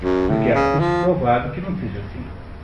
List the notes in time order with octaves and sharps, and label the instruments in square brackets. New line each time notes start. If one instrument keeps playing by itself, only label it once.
[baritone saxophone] F#2
A2
C#3
F3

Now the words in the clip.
porque é provado que não seja assim.